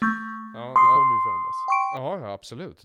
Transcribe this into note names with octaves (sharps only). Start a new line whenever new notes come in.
A3 C#6 G6
C6 D6 D#6 C7
G5 C#6 D7